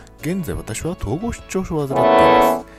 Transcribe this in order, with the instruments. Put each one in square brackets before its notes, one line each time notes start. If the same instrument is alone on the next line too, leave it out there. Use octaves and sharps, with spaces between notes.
[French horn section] E2 A#2 E3 A3 B3 C#4